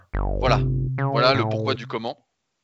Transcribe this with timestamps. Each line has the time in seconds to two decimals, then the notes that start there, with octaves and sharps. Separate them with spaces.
0.14 G1
0.48 C3
0.98 C#3
1.35 A2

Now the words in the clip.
voilà, voilà le pourquoi du comment,